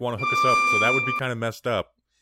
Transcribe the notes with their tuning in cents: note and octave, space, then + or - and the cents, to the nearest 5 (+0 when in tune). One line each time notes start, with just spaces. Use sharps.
D6 +15